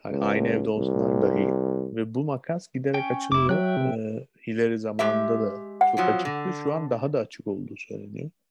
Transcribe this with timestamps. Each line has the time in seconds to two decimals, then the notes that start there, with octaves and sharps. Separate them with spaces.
0.11 C#2
0.77 C2
2.94 C#4 G5
3.32 F1 E4 D6
3.49 F#3 E5 G5 F#6
3.77 C3
4.99 G#3 G4 E5
5.81 F#5
5.97 F2 F3 F#3
6.25 D3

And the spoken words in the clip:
Hani aynı evde olsalar dahi. Ve bu makas giderek açılıyor. E, ileri zamanda da çok açıktı. Şu an daha da açık olduğu söyleniyor.